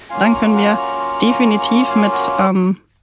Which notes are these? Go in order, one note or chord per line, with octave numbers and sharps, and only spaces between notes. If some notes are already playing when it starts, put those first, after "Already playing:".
F#3 A#3 C#4 F4 F5 G#5
A#5 C#6
F#5 A#5
A#5 C#6
A#5 C#6
A#5 C#6
A#5 C#6
F5 G#5
F#4 A#4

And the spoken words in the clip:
Dann können wir definitiv mit, ähm,